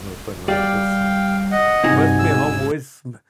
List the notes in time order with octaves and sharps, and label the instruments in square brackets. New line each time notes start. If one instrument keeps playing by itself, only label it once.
[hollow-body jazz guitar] G3 G4 D5 [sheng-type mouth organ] F5 G5
[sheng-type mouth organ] D#5 F#5
[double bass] G2 C3 [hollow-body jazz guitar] C4 D#4 F#4 [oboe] G#5
[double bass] G#2 [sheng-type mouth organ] E6